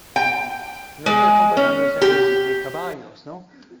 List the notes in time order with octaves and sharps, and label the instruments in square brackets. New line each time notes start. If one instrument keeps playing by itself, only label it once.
[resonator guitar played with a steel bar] G5
G#3
C#4
G4